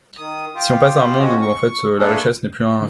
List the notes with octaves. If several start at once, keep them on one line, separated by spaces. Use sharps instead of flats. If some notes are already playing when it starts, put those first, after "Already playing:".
D#3 D#6
F4 G4
F3 G#3 C4 C#4 F#4
C#6
A3 A#3 D4 G#4 A4 B4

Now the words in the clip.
Si on passe à un monde où en fait euh, la richesse n'est plus un